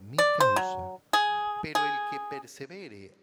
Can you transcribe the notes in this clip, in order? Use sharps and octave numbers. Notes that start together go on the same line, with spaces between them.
D5
C5
F#3
G#4
G#4